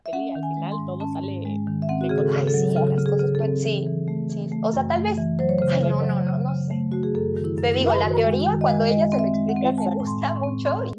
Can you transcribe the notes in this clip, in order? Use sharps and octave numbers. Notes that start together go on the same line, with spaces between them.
E5
C#4 F#5
D#3
G#5
G#3
C6
G#2
C#4 A5
G#2
G#3
D#3
E5
C4 F#5
F#4
C#3 G#4
A4
C#3
A4
F#3
C#3 A4
C#3
G#4
C#3
A4
C4
E3
E3
A3
E3
A3
F#2
A3
E3
F#3 C5
C#5
C#3 C5
C#3
F#3
C#3
C#3
A3
A3 F#4
G#4
F#2 A4
D#3
E4
F#2
E4
F#2
D#3 F#4
G#3
F#4
D#3
D#5
G#3
G#3 D#5
C4
E5
G#3
F#5
C4
G#3 A5
A2
C6
A2
C6
C#6
C4
A2 C6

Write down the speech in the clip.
peli, al final todo sale de control. Ay, sí, o sea, las cosas pueden, sí, sí. O sea, tal vez, ay, no, no, no, no sé. Te digo, la teoría, cuando ella se lo explica, me Exacto. gusta mucho y